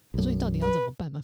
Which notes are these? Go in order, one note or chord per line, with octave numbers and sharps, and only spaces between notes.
B1 F#2
B4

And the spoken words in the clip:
所以到底要怎么办嘛？